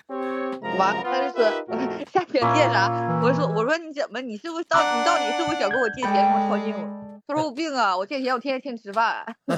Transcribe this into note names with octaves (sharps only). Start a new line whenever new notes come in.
C4 G4 C#5
F#2 C3 F3 G#3 A#4 A#5
B3 F4
D#4 F4 G4 A#4 B4 E5
F2 A#2 A3 F#4 A#4
A#2 A#3 C#4 E4 F4
E3
D4 F#5 A#5 D6 F#6
G6 G#6
G#3 A4 D5 G5 B5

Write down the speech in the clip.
完了他就说下想借啥？我说我说你怎么你是不是到你到底是不是想跟我借钱跟我套近乎？他说我病啊，我借钱我天天请你吃饭。